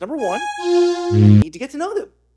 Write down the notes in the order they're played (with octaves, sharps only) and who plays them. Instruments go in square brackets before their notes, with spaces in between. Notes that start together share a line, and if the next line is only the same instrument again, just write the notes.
[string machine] G#5
F4
G#2